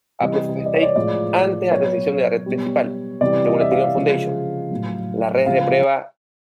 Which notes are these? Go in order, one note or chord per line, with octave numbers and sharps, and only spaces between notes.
C3 E3 G3 D#5
D#5
D5
C#5
D5
A2 F3 G#3 D5
B2 F#3 C#5
B2 G3
C3 E3 G3 D5
D#5
E5
F5
C#3 F3 G#3
A2 F#3
C#3 F3 G#3 F5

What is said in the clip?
a Proof of Stake antes de la transición de la red principal, según Ethereum Foundation. Las redes de prueba